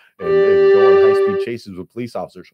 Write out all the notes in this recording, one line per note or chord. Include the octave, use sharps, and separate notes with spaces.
G4 D5